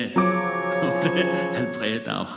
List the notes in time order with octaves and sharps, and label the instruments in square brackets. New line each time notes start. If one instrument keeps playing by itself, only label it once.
[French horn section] C#3 F3 [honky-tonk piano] F#3 D6 [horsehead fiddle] C#5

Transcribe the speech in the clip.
er å bli helbredet av